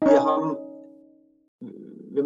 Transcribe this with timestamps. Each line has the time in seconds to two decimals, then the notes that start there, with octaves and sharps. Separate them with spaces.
0.02 D#4
0.06 C#4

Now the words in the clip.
wir haben, wenn